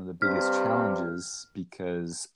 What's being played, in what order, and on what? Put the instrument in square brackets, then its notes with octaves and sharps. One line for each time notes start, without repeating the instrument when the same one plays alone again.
[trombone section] G2 C3 C4 [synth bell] F6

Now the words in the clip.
of the biggest challenges because